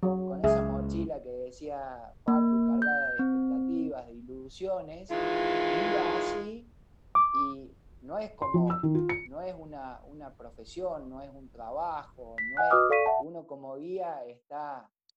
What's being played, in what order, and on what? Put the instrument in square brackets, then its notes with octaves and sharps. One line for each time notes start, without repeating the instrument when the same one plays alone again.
[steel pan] F#3
[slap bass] C#2 [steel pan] G#4 [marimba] E5
[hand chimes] A#3
G6
C4
[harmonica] D#3 E3 G#3 [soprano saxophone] F4
[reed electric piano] D6
[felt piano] C6
F3
E6
D#3
F4
C#7
[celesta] B6
D#5 F#5 G#5 F#6
F#4 B4 D#5 D6 D#6 F6
A4 D5 F5 C#6 B6 D#7
E5 F#5 A5